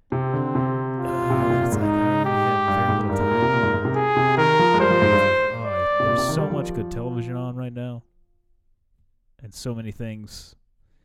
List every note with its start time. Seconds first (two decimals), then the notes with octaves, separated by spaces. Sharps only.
0.12 C3 C4
0.34 D3
0.55 C3
0.98 F4
1.30 C3
1.40 A#2
1.50 C3
1.61 A#2
1.72 G#2
1.82 D#4
2.25 G4
2.68 G2
2.89 G#2
3.09 G2 A#4
3.20 G#2
3.31 A#2
3.42 C3
3.53 A#2
3.63 G#2
3.74 G#2
3.85 C3
3.95 G#4
4.17 C3
4.38 D#3 A#4
4.59 F3
4.74 G#3
4.80 G3 C5
4.91 F3
5.02 G#2
5.12 G2
5.65 D5
6.00 C3
6.07 A#2
6.18 C3
6.28 D#3
6.39 G3
6.50 F3